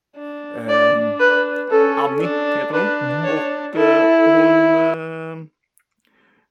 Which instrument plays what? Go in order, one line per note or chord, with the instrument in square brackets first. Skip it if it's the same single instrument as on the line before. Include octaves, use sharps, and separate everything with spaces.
[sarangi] D4
[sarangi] D4 [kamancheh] D5
[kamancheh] B4
[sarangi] C#4 [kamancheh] A4
[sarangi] D4
[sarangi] D4 [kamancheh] B4
[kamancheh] C#5
[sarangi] E4 [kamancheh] A4